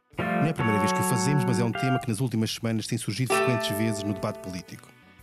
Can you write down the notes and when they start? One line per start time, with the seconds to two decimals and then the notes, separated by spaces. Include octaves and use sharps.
0.19 F3 G3 A3 F4
0.59 F#3 A4 C#5
1.75 G4 F5
3.30 A3 G4